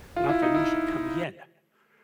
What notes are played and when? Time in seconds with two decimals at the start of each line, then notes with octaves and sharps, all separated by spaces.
0.16 F4
0.29 E4
0.42 D#4
0.55 E4